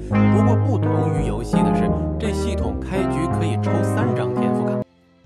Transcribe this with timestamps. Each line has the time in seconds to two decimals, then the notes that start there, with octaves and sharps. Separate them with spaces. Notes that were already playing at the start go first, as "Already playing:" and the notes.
Already playing: G#1
0.11 G#2 D#3 G#3 C4
0.46 G#2
0.82 D#3 B3
1.17 G#1
1.53 G2 F3 G#3
1.88 D#2
2.24 D#3 G3
2.60 C2
2.95 C3 F3 C4 F4
3.30 G#2
3.66 G3 C4 D#4
4.02 B2
4.37 G#3 B3